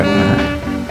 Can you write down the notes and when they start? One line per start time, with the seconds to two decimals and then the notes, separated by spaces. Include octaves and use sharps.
0.06 E1 G4
0.24 C3